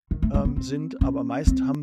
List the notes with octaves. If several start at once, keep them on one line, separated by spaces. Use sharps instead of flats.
D#3
A3
G#3
B3
C4
C#4
C4